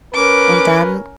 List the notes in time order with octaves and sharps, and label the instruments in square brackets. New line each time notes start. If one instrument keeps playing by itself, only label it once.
[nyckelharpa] C#4 A#4 [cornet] B4 [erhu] D6